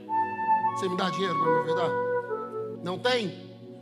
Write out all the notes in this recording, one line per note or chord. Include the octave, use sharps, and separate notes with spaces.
A5
C#6
C#6
B4
B4
A4